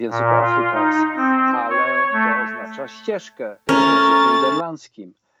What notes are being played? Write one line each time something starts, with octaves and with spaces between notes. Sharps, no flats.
A#2
F4
D#4
C4
C#5
A3
A3 C#4 A#4 A6